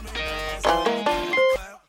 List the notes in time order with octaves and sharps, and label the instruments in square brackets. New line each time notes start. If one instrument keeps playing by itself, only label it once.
[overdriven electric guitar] A#4 D#5
[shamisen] E3 F3 G3 [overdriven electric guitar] C6
[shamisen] E3 A#3 [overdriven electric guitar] G#3
[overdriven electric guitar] E2 F4 [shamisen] D4
[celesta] C5 C7 [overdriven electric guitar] C6